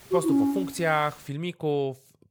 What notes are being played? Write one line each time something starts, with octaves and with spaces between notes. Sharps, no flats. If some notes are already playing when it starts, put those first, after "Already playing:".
F#4
E4
C#4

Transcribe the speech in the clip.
postów o funkcjach, filmików,